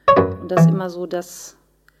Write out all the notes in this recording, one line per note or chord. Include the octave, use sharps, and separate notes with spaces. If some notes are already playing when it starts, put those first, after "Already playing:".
C#5
F#2 B4
E3